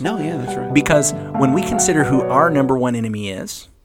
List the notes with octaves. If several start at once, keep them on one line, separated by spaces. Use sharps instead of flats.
G3 F#5
B2
G3 F#5
B2
D3 E5
G2
A3 F5
F#3
F5
F#3 F#5
B2 F#5
D5
B2 C#5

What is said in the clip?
No, yeah, that's right. Because when we consider who our number one enemy is,